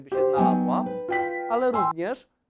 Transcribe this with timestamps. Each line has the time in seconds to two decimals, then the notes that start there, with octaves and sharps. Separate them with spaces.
0.12 G4 C5
0.37 F#3 B3 D#4 G5 G#5
0.86 B4
1.08 F4 G5 B6
1.74 G5 G#5 C6 E6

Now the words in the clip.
by się znalazła, ale również